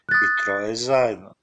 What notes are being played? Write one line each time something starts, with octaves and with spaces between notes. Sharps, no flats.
D#6 F#6 A6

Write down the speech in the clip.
i troje zajedno.